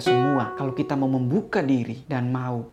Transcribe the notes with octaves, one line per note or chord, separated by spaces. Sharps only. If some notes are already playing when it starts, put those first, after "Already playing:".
F#4 B4 F#5